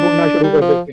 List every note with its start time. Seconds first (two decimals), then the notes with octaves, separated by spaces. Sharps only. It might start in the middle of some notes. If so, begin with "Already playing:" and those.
Already playing: D4
0.43 G3
0.61 F3